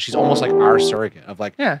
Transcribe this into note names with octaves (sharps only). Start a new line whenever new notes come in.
A2 D3 D#3 B3
E2 G4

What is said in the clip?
She's almost like our surrogate of like, Yeah.